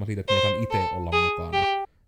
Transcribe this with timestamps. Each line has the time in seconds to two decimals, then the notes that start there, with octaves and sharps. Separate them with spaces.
0.28 C5
0.70 A4
1.12 G#4
1.53 G4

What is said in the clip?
vaan siitä, että minä saan itse olla mukana,